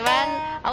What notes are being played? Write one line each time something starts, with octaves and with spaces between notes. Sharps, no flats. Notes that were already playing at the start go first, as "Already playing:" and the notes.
D#4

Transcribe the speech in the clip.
van a